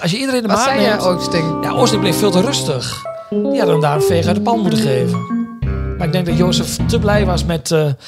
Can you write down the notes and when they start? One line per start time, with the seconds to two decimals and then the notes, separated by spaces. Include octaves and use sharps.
0.67 C2 D4
1.76 C3 D#4
2.92 C#6
3.05 E5
3.32 G#3
3.45 C#4
3.60 A4
3.75 B5
3.95 G4
4.10 G2
4.25 G#3
4.53 E4
4.66 A3
4.82 G#4
5.00 F3
5.14 C#6
5.30 A#3
5.62 C2 G2
6.00 D3
6.28 D1 E3 A#3
6.79 A#1 E2 G#2
7.12 C#2 A2 F#3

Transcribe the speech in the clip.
Als je iedereen de Wat maat neemt... Oosting? Ja, Oosting bleef veel te rustig. Die hadden hem daar een veeg uit de pan moeten geven. Maar ik denk dat Jozef te blij was met, eh,